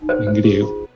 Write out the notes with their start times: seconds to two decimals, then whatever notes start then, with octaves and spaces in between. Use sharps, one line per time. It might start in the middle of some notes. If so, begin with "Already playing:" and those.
Already playing: D#4
0.09 C5
0.27 C5
0.44 G#4
0.62 F4